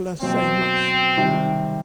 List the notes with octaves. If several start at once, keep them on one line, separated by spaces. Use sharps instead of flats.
B2 F#3 A#3 C4
C3 D#3 G3